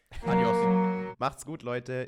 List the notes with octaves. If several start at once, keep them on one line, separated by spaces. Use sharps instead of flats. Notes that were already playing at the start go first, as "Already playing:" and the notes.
F#3 A#3
F#3